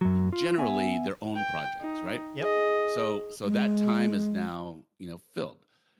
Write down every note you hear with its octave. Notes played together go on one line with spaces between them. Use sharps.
F#2 F#3
F4
B3 E5 G#5
G5
D#4
G#4 D#5
G#3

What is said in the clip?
Generally, their own projects, right? Yep. So, so that time is now, you know, filled.